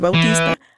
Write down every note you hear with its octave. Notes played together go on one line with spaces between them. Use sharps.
E3